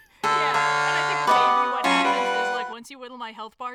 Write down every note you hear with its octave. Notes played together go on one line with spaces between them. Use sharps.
D3 A4
D3 C#5 F5
B3 G4 B4 D#5 F#5
F#3 C#4 F4 A5
G3 B4 F#5